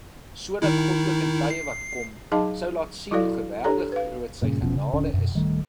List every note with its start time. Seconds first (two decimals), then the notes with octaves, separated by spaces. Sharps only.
0.62 D#3 D#4 E4
1.50 C7
2.32 F#3 D#4 G#4 D#5 F5 A5
3.11 F#3 E4 F#4 A4 D5 F5
3.64 D4 G4 A4 C#5 A#5
3.92 B4 F5
4.42 G2 A#2 C#3
4.61 E1 B2 F3 C#4
4.76 C#3
4.93 D#1 D3 C#4
5.14 F#2 B2
5.34 D1 D#3 G3 A3